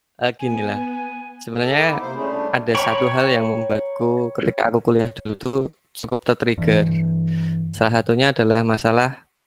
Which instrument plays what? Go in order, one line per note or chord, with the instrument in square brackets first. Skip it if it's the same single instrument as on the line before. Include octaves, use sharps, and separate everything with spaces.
[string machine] B3 [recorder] G#5
[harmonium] G2 B2 D3 [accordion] A4 E5 D6
[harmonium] E4
[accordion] B3 D#4
[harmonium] C3 [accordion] A#3 C5
[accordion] G3 A3 [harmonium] C#4 E4 G#4
[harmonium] D4
[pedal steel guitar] C#5 G5 A#5 B5 C#6
[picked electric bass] G2 E3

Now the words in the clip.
eh, gini lah. Sebenarnya ada satu hal yang membuatku ketika aku kuliah dulu tuh cukup tertrigger. Salah satunya adalah masalah